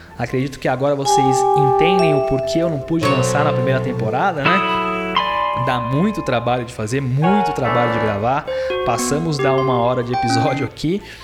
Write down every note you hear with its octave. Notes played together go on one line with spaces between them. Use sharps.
G4 G#5
E5
B1 F#3 A4 C5 C#5
F#3 E4 A4 B5 D#6
D5 G#5 B5 C6
A#4 C#5 F#5 G#5
E3 A3 B3 C#4 D4
C5
F#4
B3
G4
C6
G5
C#4
C7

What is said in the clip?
Acredito que agora vocês entendem o porquê eu não pude lançar na primeira temporada, né? Dá muito trabalho de fazer, muito trabalho de gravar. Passamos da uma hora de episódio aqui.